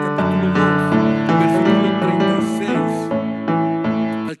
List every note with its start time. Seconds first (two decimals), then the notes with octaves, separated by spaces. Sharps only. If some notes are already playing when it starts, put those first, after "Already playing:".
Already playing: D3 G3
0.18 F#2
0.55 D3
0.92 A2
1.29 E3
1.54 F#3
1.65 A2 G3
1.84 G3
2.02 E3 F#3
2.20 G3
2.38 A2
2.68 B3
2.74 E3 A3
3.11 A2 C#4
3.48 E3
3.84 A2